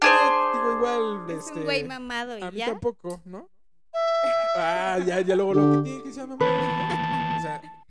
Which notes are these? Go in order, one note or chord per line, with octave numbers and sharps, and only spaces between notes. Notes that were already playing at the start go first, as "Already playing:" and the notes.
D4 G#4 C5
E5
D3 G4
D#2 E3 B4 A5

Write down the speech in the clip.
Eh, digo, igual. Es este, un güey mamado y A mí ya. tampoco, ¿no? Ah, ya, ya luego lo que tiene que ser mamado, ¿no? O sea,